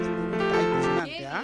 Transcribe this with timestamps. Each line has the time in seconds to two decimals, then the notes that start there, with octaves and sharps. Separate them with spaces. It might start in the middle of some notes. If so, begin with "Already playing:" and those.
Already playing: F3 A3
0.14 F3
0.33 A3
0.40 G4
0.53 F3 A4
0.72 C3
0.83 G4